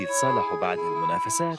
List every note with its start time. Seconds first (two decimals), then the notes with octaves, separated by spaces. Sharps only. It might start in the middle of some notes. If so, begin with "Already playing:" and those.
Already playing: C#5
0.09 E4
0.27 G#4
0.43 G#4
0.60 G#4
0.77 E4
0.93 E4
1.11 E4
1.28 E4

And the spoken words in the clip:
يتصالحوا بعد هالمنافسات؟